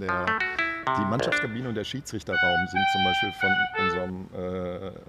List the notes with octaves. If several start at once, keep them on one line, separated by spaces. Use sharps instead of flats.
F3
A3
F#4
E4
C3
A#1
D4
F#5
G5
F#5
A4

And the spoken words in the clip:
Der, die Mannschaftskabine und der Schiedsrichterraum sind zum Beispiel von unserem, äh,